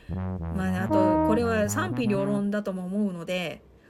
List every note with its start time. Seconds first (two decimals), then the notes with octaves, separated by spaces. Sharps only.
0.09 E2
0.14 F#2
0.39 E2
0.64 F#2
0.78 A2
0.89 G#2 D#4
1.14 E2
1.39 F#2
1.65 G#2
1.90 B2
2.04 B2
2.15 C#3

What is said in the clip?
まあね、あと、これは賛否両論だとも思うので、